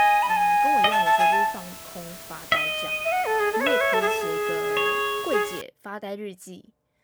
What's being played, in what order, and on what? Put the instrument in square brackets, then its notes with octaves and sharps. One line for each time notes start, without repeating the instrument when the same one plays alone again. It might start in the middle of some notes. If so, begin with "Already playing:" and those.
Already playing: [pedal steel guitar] D#5 [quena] G#5
[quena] B5
A5
G#5
[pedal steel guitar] D#5
[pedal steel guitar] E5 [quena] A5
[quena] A5
G#5
A5
[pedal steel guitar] E5
D#5
[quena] E5
F#5
A4
G#4
A4
C#5
[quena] B4 [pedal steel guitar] E5
[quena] C#5
A4
G#4
A4
G#4
[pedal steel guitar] C#5
[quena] G#4